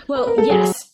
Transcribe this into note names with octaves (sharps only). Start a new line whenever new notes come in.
B4
A#4
A4
F#3 G#4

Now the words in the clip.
Well, yes.